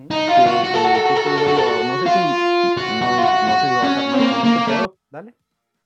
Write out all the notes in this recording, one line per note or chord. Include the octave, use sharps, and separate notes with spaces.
D#4
F4
F#4
F#4
A4
F#4
A4
F#4
A4
F#4
A4
F#4
A4
F#4
F4
F#4
F#4
F4
F#4
F#4
C#4
C4
A#3
A#3
A3